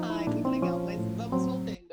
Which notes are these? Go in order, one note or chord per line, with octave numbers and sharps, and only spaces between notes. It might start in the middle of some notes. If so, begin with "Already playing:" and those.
Already playing: F3 D#4
E4
A#2 D4
C4
F3 C#4
A2
F#3 C4